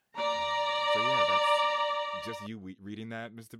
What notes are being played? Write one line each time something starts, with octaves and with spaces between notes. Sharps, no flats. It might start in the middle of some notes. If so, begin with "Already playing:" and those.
D5 A#5